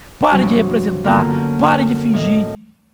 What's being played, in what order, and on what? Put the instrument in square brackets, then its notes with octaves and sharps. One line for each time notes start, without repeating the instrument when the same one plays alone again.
[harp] G2 C3 E3 F#3 G3 F#4
D3 A#3 B3 F4 A#4
F#2
A2 D#5